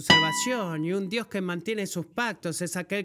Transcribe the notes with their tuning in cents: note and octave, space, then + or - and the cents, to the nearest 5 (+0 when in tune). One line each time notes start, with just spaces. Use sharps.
B5 -5